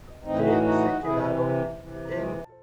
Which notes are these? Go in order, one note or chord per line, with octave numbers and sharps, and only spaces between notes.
A2 E3 C4 D#4
D#4 F#4
D#4 F#4
C3 E3 E4 G#4
C3 E3
G#3